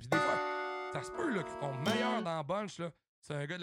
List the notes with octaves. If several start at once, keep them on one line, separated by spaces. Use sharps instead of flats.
D4 F#4 F5 F#5 D#6 F#6 C7
A#3 E4
A3 E4 F#4 A4 C#5 E5 G7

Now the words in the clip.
Puis des fois, ça se peut là, que ton meilleur dans le bunch, là, c'est un gars, de